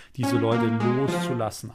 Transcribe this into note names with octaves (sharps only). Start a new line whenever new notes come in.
C#4
A#3
G#3
F3